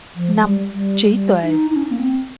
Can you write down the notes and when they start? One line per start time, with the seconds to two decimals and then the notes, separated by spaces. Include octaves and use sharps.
0.15 F3
0.39 G3
0.74 G3
1.08 G3
1.42 D#4
1.71 D#4
1.76 C#4
1.91 A#3
1.99 C4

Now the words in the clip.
5. Trí tuệ